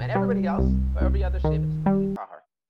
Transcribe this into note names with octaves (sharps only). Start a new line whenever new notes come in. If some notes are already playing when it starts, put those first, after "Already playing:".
Already playing: B2
G3
C2
C2
D#3
G3